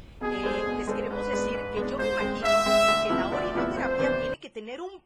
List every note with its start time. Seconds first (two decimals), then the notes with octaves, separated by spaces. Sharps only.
0.21 B2 G#4
0.43 G#3 D4 A4 C5
0.66 B2
0.87 G#3 D4 A4 C5
1.10 G#2 B4
1.33 G#3 B3 D4
1.54 G#2
1.77 G#3 B3 D4
1.98 G#2 C5
2.21 G#3 C4
2.43 G#2 E5
2.66 G#3 C4
2.88 D2
3.10 C3 F3 B3 E4
3.32 D2 D5
3.54 C3 F3 B3 E4
3.76 F2 C5
3.99 C3 E3 B3 D4